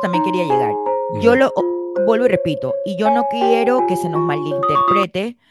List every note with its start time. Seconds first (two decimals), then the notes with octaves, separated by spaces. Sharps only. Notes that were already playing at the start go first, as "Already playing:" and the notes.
Already playing: C#5 C6
0.14 D#4 A#5
0.50 G#4 G#5
0.86 C5 A#5
1.24 C5
1.60 F4
1.96 C5
2.32 C#5
2.69 C#5
3.05 C#5 G#5
3.41 G4 G5
3.78 F4 G#5
4.15 F4 C#6
4.51 C#5
4.63 D#6
4.75 C#6
4.88 F4 D#6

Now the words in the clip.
también quería llegar. Yo lo vuelvo y repito, y yo no quiero que se nos malinterprete